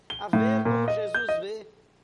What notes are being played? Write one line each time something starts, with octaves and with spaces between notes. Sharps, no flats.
G7
A2
A#2
D#5
G6
D#5